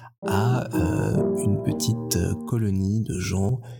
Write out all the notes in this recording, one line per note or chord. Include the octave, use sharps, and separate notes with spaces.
G3 G#3 E4
A2
F#2 D#3
G2 F3 G3 A#3 E4
D#2